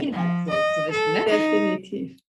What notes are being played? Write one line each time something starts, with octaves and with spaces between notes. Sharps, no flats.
F3
D#5
A4
D#4